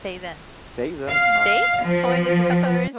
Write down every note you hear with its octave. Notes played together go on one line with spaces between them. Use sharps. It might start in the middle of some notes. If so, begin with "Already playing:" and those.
F5
F3